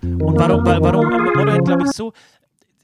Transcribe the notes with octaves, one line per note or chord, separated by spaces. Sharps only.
F2
D#3
A#3
F2
D#3
A#3
F4
G#4
C#3
F3
C#4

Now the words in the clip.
Genau. Und warum, wa- warum Motorhead, glaube ich, so